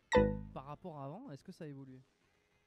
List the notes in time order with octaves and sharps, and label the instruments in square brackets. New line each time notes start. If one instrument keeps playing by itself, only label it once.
[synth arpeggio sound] G#1 B4 A5 A#6